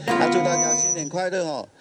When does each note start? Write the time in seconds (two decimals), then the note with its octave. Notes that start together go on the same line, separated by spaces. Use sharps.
0.08 A#3 B3 F4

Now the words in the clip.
啊，祝大家新年快乐吼，